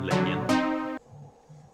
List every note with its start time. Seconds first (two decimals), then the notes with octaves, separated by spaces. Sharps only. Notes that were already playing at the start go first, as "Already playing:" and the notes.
Already playing: C3
0.11 D3 F#3
0.49 C4 D#4